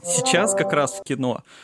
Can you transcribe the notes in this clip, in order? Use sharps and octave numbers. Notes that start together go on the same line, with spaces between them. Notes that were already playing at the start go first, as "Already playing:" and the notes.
F3
B3
C4
B2
G3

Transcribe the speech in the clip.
Сейчас как раз в кино